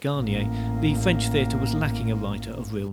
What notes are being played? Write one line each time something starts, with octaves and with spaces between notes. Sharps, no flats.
A1 A#3